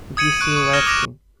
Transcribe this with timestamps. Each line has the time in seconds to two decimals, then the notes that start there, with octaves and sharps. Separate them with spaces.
0.17 D#6 G#6 C#7 D#7 F#7
0.39 C#6 F#6 D7 D#7
0.56 C#6
0.73 F6 G#6 A#6 E7 G7
0.87 D6 F6 A#6 D7 E7